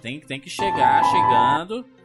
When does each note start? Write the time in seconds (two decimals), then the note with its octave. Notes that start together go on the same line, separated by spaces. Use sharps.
0.59 A5
0.75 A5
0.81 G#5
1.02 B5
1.13 A5
1.23 B5
1.34 A5